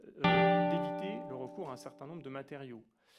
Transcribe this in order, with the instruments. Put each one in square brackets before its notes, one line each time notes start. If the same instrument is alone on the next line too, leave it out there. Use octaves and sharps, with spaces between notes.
[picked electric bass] F3 [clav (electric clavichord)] D4 G4